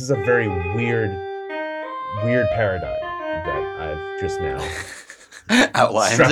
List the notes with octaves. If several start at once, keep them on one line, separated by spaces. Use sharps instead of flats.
G4
G#4
G4
G#4
G4
G#4
G4
G#4
G4
D#4
C5
D#5
F5
D#5
F4
D#4
F4
G4